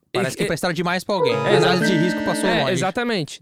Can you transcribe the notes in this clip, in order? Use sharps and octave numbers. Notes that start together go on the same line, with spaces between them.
A#4 B4 B5
C#3 C#4 D#6
F4 G#4 A4
A3 D4 D#4 G6 B6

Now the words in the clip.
Parece que emprestaram demais pra alguém. É, análise de risco passou É, longe. exatamente.